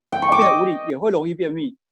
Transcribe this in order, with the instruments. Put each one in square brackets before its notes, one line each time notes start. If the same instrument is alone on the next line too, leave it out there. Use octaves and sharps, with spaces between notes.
[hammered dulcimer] G5
C#6
D6
D#5